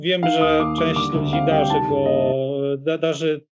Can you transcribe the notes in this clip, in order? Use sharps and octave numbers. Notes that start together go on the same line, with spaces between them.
D#3 F5
D#2 D#6
A#3 D6
G3 D6
D3 D6
D2
C4 F5
G3 G5
D#3 A5
G2
A#3 D#5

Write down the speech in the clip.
Wiem, że część ludzi darzy go, darzy